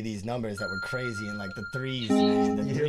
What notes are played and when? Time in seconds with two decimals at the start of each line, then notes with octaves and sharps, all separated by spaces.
0.57 F6
2.10 G#3 C4